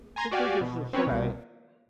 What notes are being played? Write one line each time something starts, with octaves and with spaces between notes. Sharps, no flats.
G#5 A#5 C6 G#6 A#6
F#4 G4 D5 F5 G#5
B2
C4 C#4 B4 C#5
C2 B2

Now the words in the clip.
这这就是后来